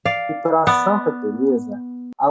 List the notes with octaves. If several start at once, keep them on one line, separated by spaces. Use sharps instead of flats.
D5 F5
B3 D5 F#5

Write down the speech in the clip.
que para Santa Teresa a